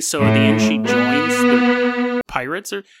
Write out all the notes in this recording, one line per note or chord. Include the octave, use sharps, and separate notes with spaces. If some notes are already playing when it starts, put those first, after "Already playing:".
A2
B3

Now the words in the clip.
So at the end, she joins the pirates or